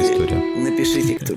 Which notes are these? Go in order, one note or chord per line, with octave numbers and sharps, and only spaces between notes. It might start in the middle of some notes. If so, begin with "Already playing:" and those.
Already playing: F#4
E4